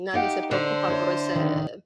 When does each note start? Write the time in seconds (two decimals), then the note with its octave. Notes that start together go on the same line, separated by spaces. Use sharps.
0.14 D#4 G4 F5 F#5
0.51 D3 C5
0.88 E4 C#5
1.33 D#3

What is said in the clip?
nadie se preocupa por ese,